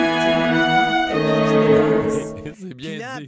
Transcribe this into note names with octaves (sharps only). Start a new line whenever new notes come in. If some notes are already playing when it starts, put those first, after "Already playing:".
Already playing: E3 B3 G#5
F#5
D#3 A3 C#4 D#5